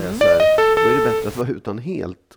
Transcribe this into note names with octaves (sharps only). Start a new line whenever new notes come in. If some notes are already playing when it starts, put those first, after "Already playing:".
D5
D#5
A4
A4